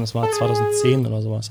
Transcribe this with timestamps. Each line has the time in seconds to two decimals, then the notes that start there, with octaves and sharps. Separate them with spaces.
0.23 A4
0.33 G#4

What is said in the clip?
Das war 2010 oder sowas.